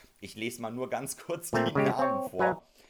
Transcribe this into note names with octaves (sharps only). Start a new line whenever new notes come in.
A#2 A3 C4
C#3 G#3 G4
C4 C#5
F#3 B4 G#5 A#5